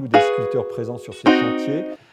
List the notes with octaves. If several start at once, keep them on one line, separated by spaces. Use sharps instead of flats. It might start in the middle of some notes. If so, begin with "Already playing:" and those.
F#4 G#4 B4 F5
C4 D#4 F#4 D#5